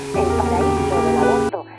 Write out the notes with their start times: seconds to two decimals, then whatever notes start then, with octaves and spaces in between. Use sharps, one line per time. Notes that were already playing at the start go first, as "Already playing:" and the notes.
Already playing: C#3
0.14 E2 G4
0.30 A#4
0.35 A#3
0.45 A#4
0.56 D3
0.61 G4
0.76 C#3 G4
0.92 A#3 G4
1.08 G4
1.18 C#3 B4